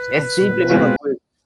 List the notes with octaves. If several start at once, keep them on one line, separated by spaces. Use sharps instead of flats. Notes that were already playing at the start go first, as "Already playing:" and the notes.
Already playing: B4
B2 G#3 C4 F4